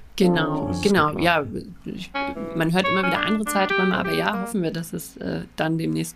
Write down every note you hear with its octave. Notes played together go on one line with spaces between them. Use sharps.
C4 D4 F4 A4
D3 C#4
C#4
F3
C#4
E3
C#5
C#4
D4
D4
G4
C4
G4
A#3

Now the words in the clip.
Genau, so genau. Ja, ich, man hört immer wieder andere Zeiträume, aber ja, hoffen wir, dass es äh, dann demnächst